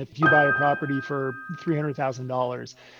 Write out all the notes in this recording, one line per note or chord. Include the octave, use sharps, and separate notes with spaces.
D#6 G6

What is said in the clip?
If you buy a property for $300,000,